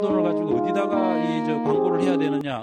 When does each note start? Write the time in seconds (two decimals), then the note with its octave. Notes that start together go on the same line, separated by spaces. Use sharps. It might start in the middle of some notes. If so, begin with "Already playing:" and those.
Already playing: G#3
0.10 D#4
0.51 F4
0.92 A#3 D#4
1.67 G#4
1.74 C4 G4
2.02 C#4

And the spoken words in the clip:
돈을 가지고 어디다가 이저 광고를 해야 되느냐,